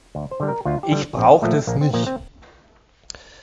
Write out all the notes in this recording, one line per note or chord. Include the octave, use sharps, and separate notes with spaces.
D2
C5
D3 G3
A#4
D2 F4
G4
D3 G3
A#1 C4
A#2 F3 A3
A#1 A#3
C4
A#2 F3 A#3
C4